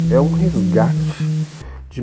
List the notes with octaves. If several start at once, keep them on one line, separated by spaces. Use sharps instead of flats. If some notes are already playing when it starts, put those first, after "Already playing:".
Already playing: E3
F#3
F3
E3
D#3
D#3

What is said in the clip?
é um resgate de